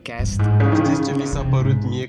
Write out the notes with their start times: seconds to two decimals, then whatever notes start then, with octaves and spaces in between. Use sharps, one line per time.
0.19 G2
0.39 G#2
0.60 C#3
0.72 D#3
0.85 C#3
1.32 C#3
1.40 C3
1.59 G#2